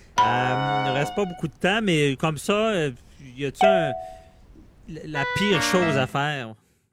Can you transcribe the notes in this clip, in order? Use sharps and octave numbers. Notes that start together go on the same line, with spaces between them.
G#2 F#5 B5
E5 F#5
B4
A#3 D4 C#5
G#2 E5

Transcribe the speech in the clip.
Euh, il ne reste pas beaucoup de temps, mais comme ça, y a-t-il la pire chose à faire